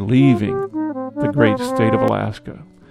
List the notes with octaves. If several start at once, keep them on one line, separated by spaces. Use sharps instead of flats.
F4
G4
D#4
D4
C4
D4
D4
C4
B3
C4